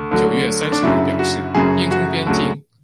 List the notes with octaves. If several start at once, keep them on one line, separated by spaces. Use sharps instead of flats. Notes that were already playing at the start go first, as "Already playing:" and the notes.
Already playing: D2
D2 D3 F#3
D4
F#2 C#3 F#3 E4
F#4
F#2 C#3 F#3 G#4
F#4
D2 C#3 F#3